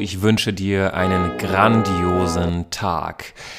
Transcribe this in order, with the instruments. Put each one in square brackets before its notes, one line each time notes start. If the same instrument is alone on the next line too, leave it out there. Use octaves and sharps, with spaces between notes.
[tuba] B1 [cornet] G#4
[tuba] G2 [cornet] G#4
[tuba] B2